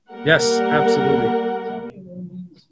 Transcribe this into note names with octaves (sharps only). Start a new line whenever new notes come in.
G3 A#3 A#4 F#5